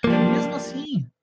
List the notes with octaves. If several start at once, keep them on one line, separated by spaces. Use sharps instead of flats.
F3 G3 A#3 D4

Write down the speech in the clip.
e mesmo assim,